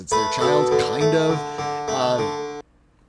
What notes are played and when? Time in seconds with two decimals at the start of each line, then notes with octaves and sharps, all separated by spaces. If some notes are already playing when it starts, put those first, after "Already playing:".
0.12 A3 B4
0.41 B2 A4
0.71 D3
1.01 A3
1.30 D3
1.58 D3
1.88 A3
2.18 D3